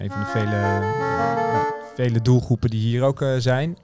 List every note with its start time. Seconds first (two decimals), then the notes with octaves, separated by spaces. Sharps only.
0.10 C#4
0.28 F4
0.45 F4
0.63 A4
0.81 A4
1.00 C#4
1.18 A#3
1.36 A4
1.53 D4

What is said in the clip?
een van de vele, eh, nou, vele doelgroepen die hier ook zijn.